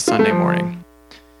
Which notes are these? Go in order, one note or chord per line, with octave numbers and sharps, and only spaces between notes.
F4
A3
F3